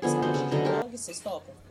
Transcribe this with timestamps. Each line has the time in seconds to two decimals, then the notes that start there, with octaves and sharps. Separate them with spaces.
0.02 D3 F3 B3 G#4
0.22 D3 B3 F#4 C5
0.34 C#3
0.51 D3 F#3 D#5 A#5
0.65 G4 A#4